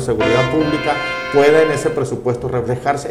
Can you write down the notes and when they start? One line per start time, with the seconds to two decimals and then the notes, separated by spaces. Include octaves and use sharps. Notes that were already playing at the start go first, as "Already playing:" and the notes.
0.20 C3 E4 F4 B4
0.61 B3 F4 C5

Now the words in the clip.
seguridad pública, pueda en ese presupuesto reflejarse.